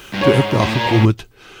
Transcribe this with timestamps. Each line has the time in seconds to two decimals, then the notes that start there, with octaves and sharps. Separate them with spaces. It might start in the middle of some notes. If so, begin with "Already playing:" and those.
0.14 G2
0.21 G#2 C#5
0.61 A2
0.74 A#2
0.87 B2